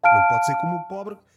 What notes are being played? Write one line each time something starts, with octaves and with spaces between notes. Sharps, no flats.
F5 A5 F6 D7